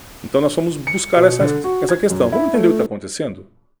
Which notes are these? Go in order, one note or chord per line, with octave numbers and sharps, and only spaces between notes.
C#7
B2
D3
F#4
G#6
F#2
E4
A3